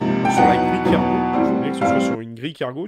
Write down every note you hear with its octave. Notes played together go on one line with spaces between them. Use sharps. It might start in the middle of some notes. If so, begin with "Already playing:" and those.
Already playing: C#2 C3 F3 A#3 D#4
G5
E2 B2 F#3 B3 D#4 F#5
E2 B2 F#3 B3 D#4
A2 E3 G3 C4
A2 E3 G3 C4 F5